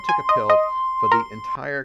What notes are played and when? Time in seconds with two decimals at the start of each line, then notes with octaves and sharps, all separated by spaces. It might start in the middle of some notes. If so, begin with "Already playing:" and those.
Already playing: C6
0.09 G#5
0.29 D#5
0.50 D#5
1.12 A#4